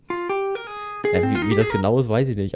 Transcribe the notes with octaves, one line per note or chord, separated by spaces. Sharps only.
F4
G4
A#4
G#4
G#4
C4
F4
D#4
G4
G#4
A#4